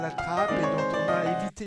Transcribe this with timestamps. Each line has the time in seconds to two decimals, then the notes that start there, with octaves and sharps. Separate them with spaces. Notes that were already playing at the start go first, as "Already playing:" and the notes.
Already playing: C3 E3 G3 F#5 G#5
0.18 F5
0.37 D#5
0.48 D#3 G#3 C4 D5
0.63 C#5
0.78 C5
0.93 D5
1.08 D#5
1.26 F#5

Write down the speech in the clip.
la trappe et dont on a évité